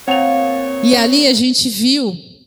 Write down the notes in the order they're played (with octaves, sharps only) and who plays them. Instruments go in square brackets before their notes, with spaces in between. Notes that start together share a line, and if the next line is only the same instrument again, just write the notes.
[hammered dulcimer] A#2 [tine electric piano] C4 [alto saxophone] C#5 [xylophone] F#5 F7